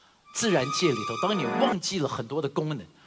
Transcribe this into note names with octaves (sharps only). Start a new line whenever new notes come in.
D6 D#6
F#3 G#3 A#3 B3 D4 F#4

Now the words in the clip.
自然界里头，当你忘记了很多的功能，